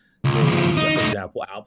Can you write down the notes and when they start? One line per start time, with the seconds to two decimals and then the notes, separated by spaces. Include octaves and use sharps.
0.25 C#2
0.42 D#2 F3
0.77 D#4
0.96 A3 D#4